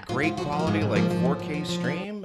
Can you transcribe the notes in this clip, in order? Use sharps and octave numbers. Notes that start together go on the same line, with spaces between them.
G#2 F4
G#2 F4
F3 F#4
F3
A#3
G#2 G#3
G#2
F3 A#3
F3
F#2
F#2
F3
F3
D4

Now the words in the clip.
a great quality, like 4K stream.